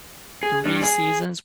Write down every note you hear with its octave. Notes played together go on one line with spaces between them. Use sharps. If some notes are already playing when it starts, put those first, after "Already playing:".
G#4
G3 D4
G#4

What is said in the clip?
three seasons.